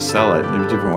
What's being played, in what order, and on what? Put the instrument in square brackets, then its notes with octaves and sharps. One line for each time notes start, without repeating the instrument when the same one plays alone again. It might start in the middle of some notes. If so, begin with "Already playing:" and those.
Already playing: [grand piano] G2 D3 G3 C4 F4
[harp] A4
G4 B4
G4 B4
A4
G4 B4